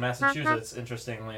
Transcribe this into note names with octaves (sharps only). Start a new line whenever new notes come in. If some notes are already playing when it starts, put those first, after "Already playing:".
C#4
D#4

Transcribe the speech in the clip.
Massachusetts. Interestingly